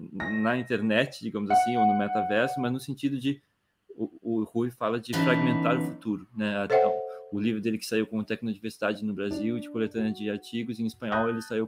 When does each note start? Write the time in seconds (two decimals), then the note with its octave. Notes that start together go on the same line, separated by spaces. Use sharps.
0.20 A#6
1.50 F#5
5.13 F#2 D3 E3 B3 D#4 A5
6.70 A4 C5 C#5 E5 F#5 G5
9.31 D4
9.97 F#4
11.12 A5 D#6 F#6 G6 A#6